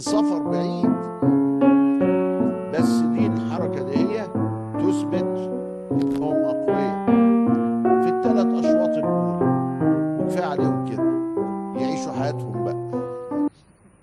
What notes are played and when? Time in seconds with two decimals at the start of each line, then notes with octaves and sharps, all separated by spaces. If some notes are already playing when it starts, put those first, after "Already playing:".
0.06 D4
0.45 F3
0.83 A3
1.22 C#3
1.61 C#4
2.01 F#3
2.40 A3
2.78 A#2
3.18 A2
3.57 F#3
3.96 A3
4.35 A2
4.74 D4
5.13 F#3
5.51 B3
5.91 C#3
6.30 D#4
6.68 G3
7.07 A#3
7.46 A#2
7.85 F#4
8.24 A#3
8.64 D#4
9.03 F3
9.41 C3
9.80 D#3
10.19 F#3
10.58 C3
10.98 E4
11.37 G3
11.75 C4
12.14 B2
12.54 F4
12.93 B3
13.31 D4